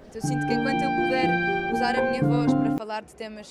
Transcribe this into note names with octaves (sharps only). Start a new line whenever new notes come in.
D3 G5
A#3
F3
F4
F3
G4
A#3 G5
C5
D3 F5
C4